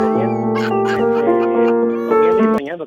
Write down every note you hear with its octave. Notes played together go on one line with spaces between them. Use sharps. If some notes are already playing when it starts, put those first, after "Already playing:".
Already playing: A3 G4
A#2
A3
G4
A#3
F4
A#3
A#3
A4
A3